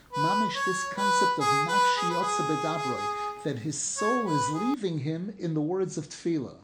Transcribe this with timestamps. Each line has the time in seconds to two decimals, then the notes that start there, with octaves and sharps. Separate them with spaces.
0.13 B4
0.55 C#5
0.97 B4
1.41 G#4
1.68 B4
1.97 G#4
2.10 B4
2.22 G#4
3.98 C#5
4.25 B4
4.54 G#4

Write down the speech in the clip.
Mamish, this concept of nafshi bedabroi, that his soul is leaving him in the words of tefillah.